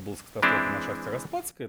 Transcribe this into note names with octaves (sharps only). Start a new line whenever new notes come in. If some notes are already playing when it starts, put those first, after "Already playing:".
E3 G#3 C4 D4 E4